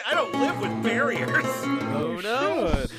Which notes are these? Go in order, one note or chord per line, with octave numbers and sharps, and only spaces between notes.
C#5
C#4
B1
A2
A#3
B2
C#5
C4
C#4
A2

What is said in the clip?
I don't live with barriers. Oh no!